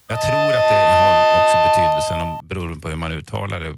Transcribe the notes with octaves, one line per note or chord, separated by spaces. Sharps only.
D#5 A5